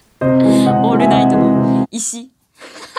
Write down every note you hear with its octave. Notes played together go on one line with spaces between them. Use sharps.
C3 C5 D#5
E3 G#3
C3 D#5 F#5
E3 G#3
E5 G#5
C3 D#5 F#5
E3 G#3
C3